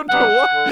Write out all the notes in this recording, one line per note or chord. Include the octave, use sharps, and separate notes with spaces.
C3 F#3 B3 D4 F#5
D3